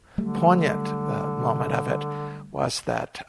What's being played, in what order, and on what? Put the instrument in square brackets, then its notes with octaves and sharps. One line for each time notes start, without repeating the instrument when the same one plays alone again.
[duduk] D3 [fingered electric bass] F#3 G3 A3